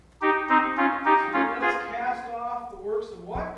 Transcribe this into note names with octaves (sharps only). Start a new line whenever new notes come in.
D#4 G4
C4 D#4
C#4 F4
D#4 G4
C#4 F4
F4 G#4